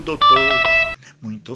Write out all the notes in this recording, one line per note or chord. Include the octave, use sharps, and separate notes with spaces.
D5
E5
E5
E5